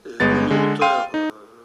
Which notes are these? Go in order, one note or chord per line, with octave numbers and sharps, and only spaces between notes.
G1 G#3 B3 A6
D3 G#3
F5 G5 C6 D#7
D#4